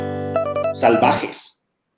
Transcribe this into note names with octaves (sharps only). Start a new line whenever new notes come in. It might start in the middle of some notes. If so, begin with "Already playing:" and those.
Already playing: G2 D3 G3 B3
E5
D5
D5
E5
E5
E5
A2 F#3 D5